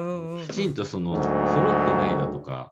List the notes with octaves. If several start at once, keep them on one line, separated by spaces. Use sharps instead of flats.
D2 G#2 F#3 A#3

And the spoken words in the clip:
うんうん、きちんとその、揃ってないだとか。